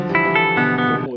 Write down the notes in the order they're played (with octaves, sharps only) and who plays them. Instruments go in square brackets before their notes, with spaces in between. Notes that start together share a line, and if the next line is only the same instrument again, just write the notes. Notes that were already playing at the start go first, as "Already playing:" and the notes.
Already playing: [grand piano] D3 F3
E3 G3
[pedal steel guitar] E4
[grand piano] E3 G3
[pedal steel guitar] A4
[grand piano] B2 D3 [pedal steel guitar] B3
[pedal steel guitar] B3
[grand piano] B2 D3